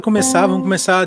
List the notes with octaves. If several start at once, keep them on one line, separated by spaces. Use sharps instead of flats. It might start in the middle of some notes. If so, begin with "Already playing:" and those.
C4